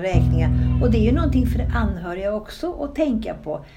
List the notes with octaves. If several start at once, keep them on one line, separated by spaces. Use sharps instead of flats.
B1 E2 B2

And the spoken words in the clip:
räkningar. Och det är ju någonting för anhöriga också att tänka på.